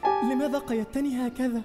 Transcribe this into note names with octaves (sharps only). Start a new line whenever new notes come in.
G4 G#5 A5